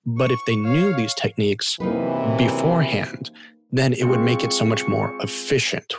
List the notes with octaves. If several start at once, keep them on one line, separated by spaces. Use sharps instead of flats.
C#6
C#5 F5
F#2 C3 E3 A#3 D#4 B4
G#3 C4 F4 C#6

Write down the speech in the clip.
But if they knew these techniques beforehand, then it would make it so much more efficient.